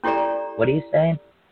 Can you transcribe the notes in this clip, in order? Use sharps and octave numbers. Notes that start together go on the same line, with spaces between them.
C#4 E4 G4 A4 D5 A#5